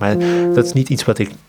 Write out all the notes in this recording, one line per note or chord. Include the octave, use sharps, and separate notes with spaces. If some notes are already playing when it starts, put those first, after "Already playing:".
F3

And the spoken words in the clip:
Maar dat is niet iets wat ik,